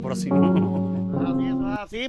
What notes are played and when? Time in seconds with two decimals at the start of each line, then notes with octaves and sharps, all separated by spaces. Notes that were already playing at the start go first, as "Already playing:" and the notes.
Already playing: F2 D#3 F#3 A#3
0.31 G#2 F#3 C#4 G#4
1.13 C#3 F3 C4